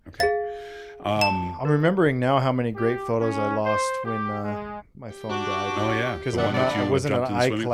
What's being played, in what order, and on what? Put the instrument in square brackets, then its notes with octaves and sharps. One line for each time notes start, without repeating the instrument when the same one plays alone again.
[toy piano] G#4 F5 [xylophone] A6
[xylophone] A5
[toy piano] A#4
[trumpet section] G4
C#4
C5
G4
G#3
[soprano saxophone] G4
[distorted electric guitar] D4 [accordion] F#4 D6
[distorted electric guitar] D3 F3 [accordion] D5 E5 [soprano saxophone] F#5
[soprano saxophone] D5 [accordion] F#5 B5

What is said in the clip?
Okay. Um, I'm remembering now how many great photos I lost when uh, my phone died. oh, yeah. Because I'm not, that you I wasn't an dumped in the swimming pool?